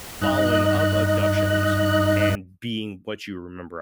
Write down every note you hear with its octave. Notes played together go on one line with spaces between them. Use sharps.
G2 D#4 D#5 F#6